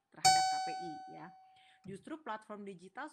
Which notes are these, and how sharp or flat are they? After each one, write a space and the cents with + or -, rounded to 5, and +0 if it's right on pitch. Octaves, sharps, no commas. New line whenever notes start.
F#5 +35